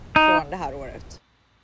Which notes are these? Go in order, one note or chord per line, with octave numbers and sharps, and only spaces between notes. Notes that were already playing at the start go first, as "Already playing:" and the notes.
D#4